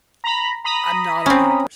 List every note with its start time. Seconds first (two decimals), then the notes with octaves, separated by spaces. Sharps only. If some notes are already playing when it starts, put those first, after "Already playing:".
0.24 A#5 B5
0.64 A#5 B5 D#6
1.26 C4 C#4